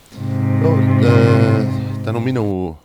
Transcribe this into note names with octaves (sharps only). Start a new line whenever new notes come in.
G#2 C3